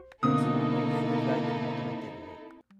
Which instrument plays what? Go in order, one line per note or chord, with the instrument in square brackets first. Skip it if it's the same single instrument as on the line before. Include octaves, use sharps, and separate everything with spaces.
[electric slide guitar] B2 D3 [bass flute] A#3 [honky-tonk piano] C4 D#6 [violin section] D#4 E4 A4